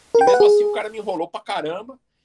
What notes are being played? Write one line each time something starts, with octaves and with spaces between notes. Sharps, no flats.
A#4
G5
B4
F#5
G#4